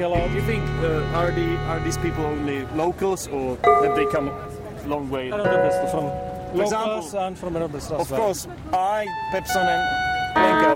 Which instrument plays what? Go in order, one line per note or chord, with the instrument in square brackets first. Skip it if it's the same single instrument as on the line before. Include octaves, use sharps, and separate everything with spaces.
[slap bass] D1 B2 [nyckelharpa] F#4 G#4
[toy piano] G#4 F5
[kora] F#3 B4
[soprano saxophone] A5
F#5
[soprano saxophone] A3 [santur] D#4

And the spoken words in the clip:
a lot. Do you think uh, are the are these people only locals or have they come a long way? I don't know Bristol from example- locals and from Bristol. Of well. course, I, Pepson, and Lenka,